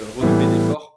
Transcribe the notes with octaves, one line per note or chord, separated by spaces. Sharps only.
A2 E3 G3 B3 E4